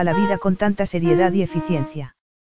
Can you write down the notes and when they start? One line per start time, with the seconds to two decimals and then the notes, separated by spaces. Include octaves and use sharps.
0.11 A#4
1.05 F4
1.50 D#4